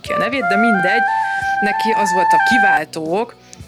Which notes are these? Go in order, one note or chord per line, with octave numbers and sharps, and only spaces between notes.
D5
F5
G5
A5
G5
G5
G5
A5
A5
A5
G5